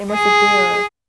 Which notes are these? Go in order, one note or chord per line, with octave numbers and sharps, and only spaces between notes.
G#4